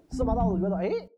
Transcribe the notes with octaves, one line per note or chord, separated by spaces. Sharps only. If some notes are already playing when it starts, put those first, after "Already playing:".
C4
E4
A3
F#3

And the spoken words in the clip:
司马道子觉得，哎，